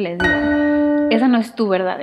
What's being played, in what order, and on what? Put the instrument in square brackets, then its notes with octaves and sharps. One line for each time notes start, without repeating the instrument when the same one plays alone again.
[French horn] D4 [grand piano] F#6 A#6